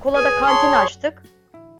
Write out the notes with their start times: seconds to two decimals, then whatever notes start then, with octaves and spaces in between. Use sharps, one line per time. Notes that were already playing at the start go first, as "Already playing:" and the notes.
0.16 G#4 B4 G#5
0.47 C#5 A5 C6